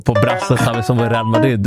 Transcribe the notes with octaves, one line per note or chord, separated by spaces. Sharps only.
D5
F#3
G3
A#3
F#4
G#3
B5
D#4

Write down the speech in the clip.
på brassen Savio som var i Real Madrid.